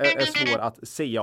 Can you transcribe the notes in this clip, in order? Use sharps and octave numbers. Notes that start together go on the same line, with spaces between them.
E4
D#4
D4
C#4